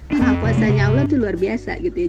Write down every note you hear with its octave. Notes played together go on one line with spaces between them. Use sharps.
D4
F2 C4
C3
A3
C3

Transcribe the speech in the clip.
Maha kuasanya Allah itu luar biasa gitu ya.